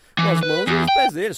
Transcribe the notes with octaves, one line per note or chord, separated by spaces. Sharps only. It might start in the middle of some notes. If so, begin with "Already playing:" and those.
E3
B4
E2
G5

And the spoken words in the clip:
com as mãos e os pés deles.